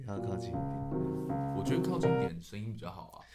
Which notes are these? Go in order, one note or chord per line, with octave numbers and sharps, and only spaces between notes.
A#2 F#3
C#2
C3 D#3 F#3
C#2
C3 D#3 F#3
C2 A#4